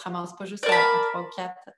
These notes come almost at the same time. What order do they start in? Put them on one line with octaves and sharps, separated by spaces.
D5 A#4 A5 B5